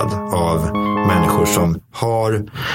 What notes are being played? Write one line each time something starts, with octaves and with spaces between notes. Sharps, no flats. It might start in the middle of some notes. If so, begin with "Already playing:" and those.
Already playing: A5 C#6
G#3
G#2
G#3
G#2 C#6
C6
G#2 A5
G#5 C6
G#2
G#3